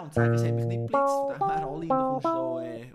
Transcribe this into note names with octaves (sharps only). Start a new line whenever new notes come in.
A#2
C#4
G4
C4
E4